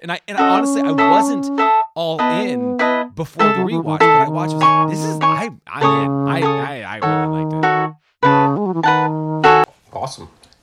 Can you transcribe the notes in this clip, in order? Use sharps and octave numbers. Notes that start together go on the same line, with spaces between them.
C#4 F#4 A4 D#5
A4 E5 A5 D#6
A4 E5 A5 D#6
B3 E4 B4 D#5 A5
E4 B4 D#5 A5
G#3 A4 E5 A5
F#3
E3
D#3
E3 A4 E5 A5
D#3
C#3
D#3
C#5 G#5 C#6
C#5 G#5 C#6
C#3 A4 C#5 G#5 D#6
A4 C#5 G#5 D#6
D#3 F#4 A4 C#5
F#4 A4 C#5
C#3 B4 F#5 A5
G#3
F#3
E3
D#3 B4 F#5 A5
F#4 A4 C#5 G#5